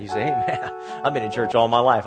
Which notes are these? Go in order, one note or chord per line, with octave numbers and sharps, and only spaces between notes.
F#4 A4 F#5 G#5
A3 F#4
F#3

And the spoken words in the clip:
You say, hey, man, I've been in church all my life.